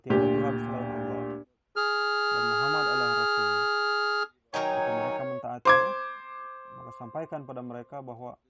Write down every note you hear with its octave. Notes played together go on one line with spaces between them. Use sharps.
D2 A#2 G4
G#4 F6
D#3 F#3 D#4 C#5 D#5 G5 G#5
C5 D6 G#6